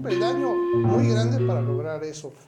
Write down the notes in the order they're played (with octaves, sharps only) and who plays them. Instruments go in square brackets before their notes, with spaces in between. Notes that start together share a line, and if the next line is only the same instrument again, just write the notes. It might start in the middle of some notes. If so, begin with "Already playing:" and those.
Already playing: [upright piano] C3
[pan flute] F4
[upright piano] A#2
A2
A#2
[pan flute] F#4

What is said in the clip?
peldaño muy grande para lograr eso.